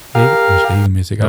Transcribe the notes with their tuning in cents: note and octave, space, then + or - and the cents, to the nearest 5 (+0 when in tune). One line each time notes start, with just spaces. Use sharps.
G4 +25 A#4 +0 F5 +0